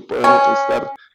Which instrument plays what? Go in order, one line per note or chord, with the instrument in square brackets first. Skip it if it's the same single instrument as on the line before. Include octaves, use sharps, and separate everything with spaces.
[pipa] C#4